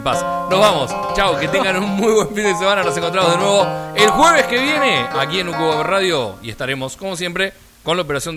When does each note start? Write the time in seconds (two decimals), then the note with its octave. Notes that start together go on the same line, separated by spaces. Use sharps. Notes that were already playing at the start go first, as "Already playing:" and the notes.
Already playing: C#4
0.12 F3 C#5 F5 C6
0.51 D#3 C#5
0.71 F3
0.90 G3 G#5 C6
1.03 G3
1.09 F3
1.28 F3 C#5
1.42 F3
1.48 G3
1.67 D#3 G#5 C6
1.86 F3
2.06 G#4
2.44 D#5 G#5 C6
2.83 F3 G#4
3.02 F3
3.21 D#3 D#5 G#5 C6
3.40 F3
3.60 D#3 C5
3.98 F3 G5 C#6
4.37 A#3 C5
4.57 C4
4.67 C#4
4.76 C4 G5 C#6
4.96 C#4
5.11 C#4 D#4 A#4
5.33 D#4
5.53 C#4 F5 A#5
5.72 A#3